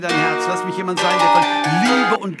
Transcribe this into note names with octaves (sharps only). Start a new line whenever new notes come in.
A#3 D#4 F#4
D4 G4 A5 B5
A5
G#5 A#5
G#5
G5 A5
F#5 G#5
B3 E4 G#4 F5 G5